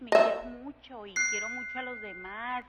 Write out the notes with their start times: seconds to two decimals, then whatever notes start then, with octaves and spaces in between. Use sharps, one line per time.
0.12 D#5 E5
1.16 F#6 C7